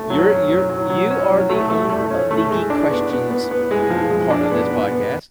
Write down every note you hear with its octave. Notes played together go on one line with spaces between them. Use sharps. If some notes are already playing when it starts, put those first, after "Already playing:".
Already playing: A3
F#3
C#4
F#3
F#3
F#3
C#4
F#3
A3
A3
A3
C#4
A3
G#3
D4
B3
B3
B3
B3
G#3
F3
G#3
D4
B3
B3
B3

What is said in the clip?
you're you're you are the owner of the geek questions part of this podcast.